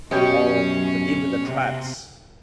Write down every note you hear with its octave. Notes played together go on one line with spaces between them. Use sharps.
F#2 B2 C#4 G4 C#5 G5
C3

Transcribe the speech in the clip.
or the different tribes,